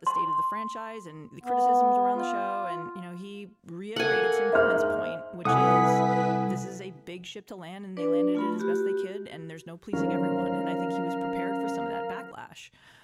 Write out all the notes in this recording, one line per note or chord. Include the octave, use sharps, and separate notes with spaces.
C6
B3
F4
A#3 A4 F#5 G#5
G#2 E5 C6 F6
C2 E4 A4 B4 F#5 G#5 D#6 B6
D4 B4 D5
A3 F4 B5
F#4 G4
D#3 F3 F#3 C#4 A#4 F5